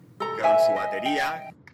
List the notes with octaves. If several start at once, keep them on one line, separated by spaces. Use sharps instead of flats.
A4 A#5
B4 C#5 E5 G#5
D#5
G5